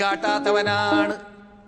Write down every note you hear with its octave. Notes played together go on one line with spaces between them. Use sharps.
E4
C#4
G#4
G#2
A5
D#4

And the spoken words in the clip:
കാട്ടാത്തവനാണ്.